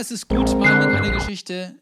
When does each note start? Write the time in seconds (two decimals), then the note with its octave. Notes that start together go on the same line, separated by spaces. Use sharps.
0.30 A#1 G#3 C4 A#4
0.64 D3 F#6 C7
0.93 G2
1.08 A#1